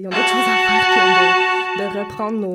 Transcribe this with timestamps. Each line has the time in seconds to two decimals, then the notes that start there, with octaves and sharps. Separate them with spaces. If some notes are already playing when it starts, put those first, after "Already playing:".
0.11 F#4 A5